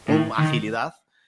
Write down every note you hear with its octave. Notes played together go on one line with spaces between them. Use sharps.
A2
D#3